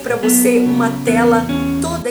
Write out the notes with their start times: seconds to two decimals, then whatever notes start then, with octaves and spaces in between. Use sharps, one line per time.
0.23 F#3 B3
0.66 C#3
1.07 E2 B3
1.49 E2 C#4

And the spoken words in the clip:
para você uma tela toda